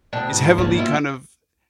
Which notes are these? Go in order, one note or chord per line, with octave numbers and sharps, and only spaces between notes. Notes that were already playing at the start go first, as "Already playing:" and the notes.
D2 B2 D4 G5
G#2
C#3 A#3 D4
G3 E4 F4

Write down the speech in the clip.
Is heavily kind of